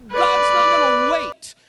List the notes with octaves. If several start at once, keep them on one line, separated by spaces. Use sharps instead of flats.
B4 D5